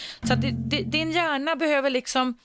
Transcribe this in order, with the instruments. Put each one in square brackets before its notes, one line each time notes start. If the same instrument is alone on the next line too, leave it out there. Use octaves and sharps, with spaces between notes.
[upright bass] F1 A#3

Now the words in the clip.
Så att det, det, din hjärna behöver liksom...